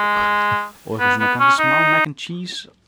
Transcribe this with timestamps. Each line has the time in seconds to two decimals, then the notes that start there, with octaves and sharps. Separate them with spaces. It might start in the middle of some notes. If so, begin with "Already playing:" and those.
Already playing: G#3
1.00 B3
1.20 B3
1.39 C#4
1.59 D#4